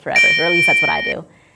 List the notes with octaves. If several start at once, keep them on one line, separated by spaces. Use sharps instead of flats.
A#6 D7 G7